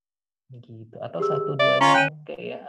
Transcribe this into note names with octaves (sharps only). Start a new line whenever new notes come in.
G4 G#4 E6
D5 E5
C#4 F4 C#5 A#5
G5 F#6 D#7